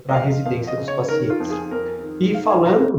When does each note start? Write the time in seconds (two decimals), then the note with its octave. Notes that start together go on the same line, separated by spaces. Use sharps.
0.09 D#5
0.14 F2 F5
0.46 F2 F5
0.67 D#5
0.78 C#3
0.88 C#5
1.09 D#3 A#4
1.30 F4
1.40 F2
1.50 G#4
1.71 F2 A#4
2.03 D#3
2.34 D#3 F5
2.50 G#5
2.66 A#5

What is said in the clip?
para a residência dos pacientes. E falando